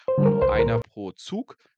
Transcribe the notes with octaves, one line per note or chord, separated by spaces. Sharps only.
C5
D3 G3
A#4
C2 C5
A#4
A#2